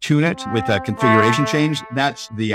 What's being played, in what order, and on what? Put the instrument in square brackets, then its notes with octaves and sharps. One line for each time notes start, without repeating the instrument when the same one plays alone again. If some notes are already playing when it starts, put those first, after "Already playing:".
[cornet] C4
A3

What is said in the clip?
tune it with a configuration change. That's the